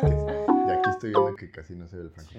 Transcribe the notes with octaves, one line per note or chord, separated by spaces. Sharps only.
D2 D3 G#3
C4 D4 E4 F#4
C#6 G6
F3 G4 B5 D6